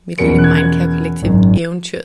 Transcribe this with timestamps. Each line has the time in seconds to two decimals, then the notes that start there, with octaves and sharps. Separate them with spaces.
0.18 E2 B2 A#3 C#4 C#7
0.38 F#6
0.44 G#6
0.57 G#6
1.22 G#1 F#2 D#3